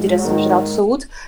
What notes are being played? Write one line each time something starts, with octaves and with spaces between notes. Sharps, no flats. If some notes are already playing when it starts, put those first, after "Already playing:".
Already playing: G#2
F#3
G#2 D#3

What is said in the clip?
Direção-Geral de Saúde,